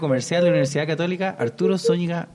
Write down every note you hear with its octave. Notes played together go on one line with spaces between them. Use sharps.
C5
C5
A#4
A4
A#4